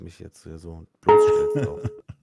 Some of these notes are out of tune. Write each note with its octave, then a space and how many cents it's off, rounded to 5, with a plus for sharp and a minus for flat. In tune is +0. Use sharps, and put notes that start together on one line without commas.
G#4 +40 A#5 +0